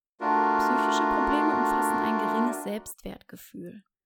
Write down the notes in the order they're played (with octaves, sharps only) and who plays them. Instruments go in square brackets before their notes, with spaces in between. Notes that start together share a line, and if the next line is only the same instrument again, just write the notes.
[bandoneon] A3 D4 F4 F#4 A#4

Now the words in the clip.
Psychische Probleme umfassen ein geringes Selbstwertgefühl,